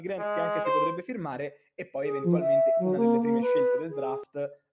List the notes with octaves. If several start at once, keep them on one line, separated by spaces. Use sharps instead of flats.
G#3
C5
G#4
F3
E5
F#3
A#3
A#3
B4
G#4